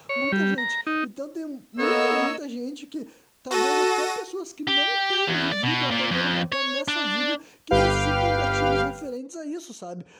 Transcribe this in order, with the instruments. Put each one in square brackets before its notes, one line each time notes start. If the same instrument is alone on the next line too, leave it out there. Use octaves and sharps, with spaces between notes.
[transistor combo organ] C#5
G3
A#5
D#4
[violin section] A#3 D#5 E6 [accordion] B3 [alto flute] A4 [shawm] C#5
[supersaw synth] F#4 A#6 D#7 [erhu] A4
[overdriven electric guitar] G4
E2
D5
B2
A#2
F2
C#5
D4
[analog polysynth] G1 G4 B4 F5 G5 F6